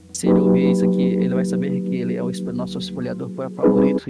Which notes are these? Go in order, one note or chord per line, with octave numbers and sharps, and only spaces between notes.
F#3 A#3 D#4 G4 B4
G3 C4 D#4 G#4 B4